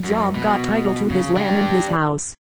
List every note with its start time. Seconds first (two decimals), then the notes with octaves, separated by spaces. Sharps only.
0.04 F#2
0.35 B2
1.11 C#3
1.36 D4 G4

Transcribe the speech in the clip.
job got title to his land and his house,